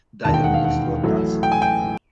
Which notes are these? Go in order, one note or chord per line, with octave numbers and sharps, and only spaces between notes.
E1 D#2 D#3 A5
G5
F#5
F5
F#5
A1 A2 F#3 A3
G5
G#5
G5